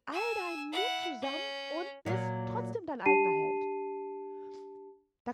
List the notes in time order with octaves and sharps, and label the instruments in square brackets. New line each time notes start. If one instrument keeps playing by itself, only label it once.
[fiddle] G#5 E6
E4 F#5
C#4
[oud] A#2 F#3
[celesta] D4 G4 A5 C7 D#7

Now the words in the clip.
all deinen Mut zusammen und bist trotzdem dein eigener Held. Da